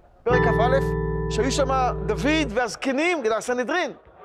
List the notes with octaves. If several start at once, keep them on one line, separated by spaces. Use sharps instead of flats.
A#1 D#3 G4 A4 B5 A6